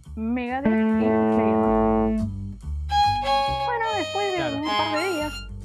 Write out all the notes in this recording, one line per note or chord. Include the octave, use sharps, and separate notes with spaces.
A3
A2
G#5
C#5 G#5
D#5
G#3 C6
F6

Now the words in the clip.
Megadeth y Slayer, ¿no? Bueno, después de Claro. un par de días,